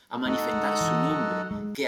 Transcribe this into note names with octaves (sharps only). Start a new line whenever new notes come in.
A3 D#4 F#4 A4 D#5 F#5
G#3
E3
F#3
G#3